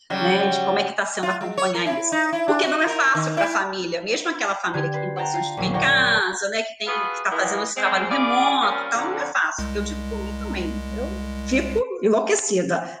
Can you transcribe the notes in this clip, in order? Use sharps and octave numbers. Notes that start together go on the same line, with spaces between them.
C#3 F#3 G3
F4
G#3
C#5
A#4
E4
D#4
E4
D4
F#4
A#4
D#3
E4
D3 G4 G#6
B4 C5
F#5 G5 A5 A#5
F4
A#1 D#2 F#3 F5
A#4 C#5 D5 F#5 G5 A#5
B3 F4 F#4 G#4 A4 B4
E3 G#3 A#3 E4 F4 D#5
G#3 C4
E4 F4 G#4 D5
G3 A#3 C4 C#4 F4
F2 D3
C2 G#3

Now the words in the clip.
né? De como é que está sendo acompanhar isso porque não é fácil para a família, mesmo aquela família que tem condições de ficar em casa, né, que tem que está fazendo esse trabalho remoto, tal, não é fácil. Eu digo por mim também, eu fico enlouquecida.